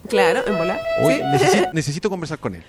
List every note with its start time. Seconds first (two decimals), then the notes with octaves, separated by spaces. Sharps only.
0.12 B4
0.49 E5
0.86 E5
1.22 F#5